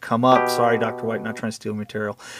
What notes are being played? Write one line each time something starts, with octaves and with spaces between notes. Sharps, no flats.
B2 G4